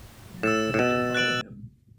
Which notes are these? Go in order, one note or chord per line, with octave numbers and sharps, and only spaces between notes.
A2 E6 A6 E7
A2
B2
F#6 A6 D7 F#7